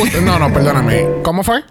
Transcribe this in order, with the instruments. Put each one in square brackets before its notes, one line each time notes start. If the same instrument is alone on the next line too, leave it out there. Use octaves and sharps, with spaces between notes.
[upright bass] F2 A2 [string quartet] D3
[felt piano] G1 E3 [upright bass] F#3 B3
[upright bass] C#4 [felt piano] F4 B4